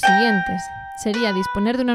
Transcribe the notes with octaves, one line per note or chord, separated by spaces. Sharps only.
G5 G#5 A#5
B4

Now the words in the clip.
siguientes. Sería disponer de una